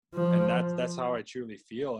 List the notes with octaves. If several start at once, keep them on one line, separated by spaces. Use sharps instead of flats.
F3